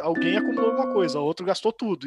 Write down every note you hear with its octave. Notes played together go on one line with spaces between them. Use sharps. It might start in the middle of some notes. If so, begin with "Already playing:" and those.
C4 D4 E4 A6
B3 C5 C#6